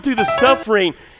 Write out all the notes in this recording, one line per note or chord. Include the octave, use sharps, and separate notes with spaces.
G5
E5
C#5
E4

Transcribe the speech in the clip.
through the suffering